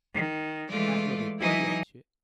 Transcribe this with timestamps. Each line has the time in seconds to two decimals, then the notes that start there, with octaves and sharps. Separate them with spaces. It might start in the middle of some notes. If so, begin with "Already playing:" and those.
0.14 D#3
0.68 E3 G#3 A3 F4 D5
1.40 E3 F#3 D#4 E4 D#5 G#5